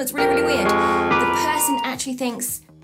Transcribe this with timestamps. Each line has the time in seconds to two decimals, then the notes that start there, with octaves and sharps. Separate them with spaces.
0.18 F2 G4 A#4 F6
0.65 G#3 C#6
1.11 B4 A#5 D6